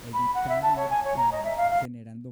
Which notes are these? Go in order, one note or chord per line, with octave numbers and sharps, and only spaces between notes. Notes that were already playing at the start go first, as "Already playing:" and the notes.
B5
F#5
E5
A5
C#5
G#5
C#5
A#5
D#5
E5
F5
F5